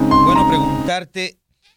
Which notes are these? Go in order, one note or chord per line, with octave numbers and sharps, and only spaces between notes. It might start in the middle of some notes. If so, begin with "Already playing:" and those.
Already playing: C#3 G#3 C4 D#4
C6
A#5